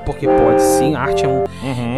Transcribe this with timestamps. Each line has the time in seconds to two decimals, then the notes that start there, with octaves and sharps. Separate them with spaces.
0.22 D#4 G4 C5 G5
1.03 G4 D5 F5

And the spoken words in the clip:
porque pode sim, arte é, um, Uhum.